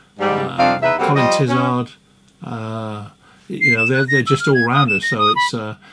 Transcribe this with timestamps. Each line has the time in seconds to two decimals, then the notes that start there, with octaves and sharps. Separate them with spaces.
0.20 G#2 G3
0.58 F2 C4 D4 D#4 F5
0.82 E2 D#4 E4 B4 E5
0.99 C3 G3 A#3 C4 F#4 A4
1.16 F3 G3 C5 D#5
1.48 C#4
3.61 C7
3.77 E7
3.94 F#6
4.08 A#6
4.27 E6
4.40 F6
4.54 G#6
4.73 D#6
4.88 E7
5.02 A#6
5.18 D#6
5.36 B5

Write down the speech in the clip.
um, Colin Tizzard. Uh, you know, they're they're just all rounders, so it's uh,